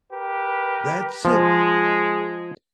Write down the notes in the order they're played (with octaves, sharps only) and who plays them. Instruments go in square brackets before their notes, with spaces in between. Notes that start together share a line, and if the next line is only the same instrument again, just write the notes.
[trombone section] G4 A#4 B4
[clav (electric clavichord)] F3 [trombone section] G#3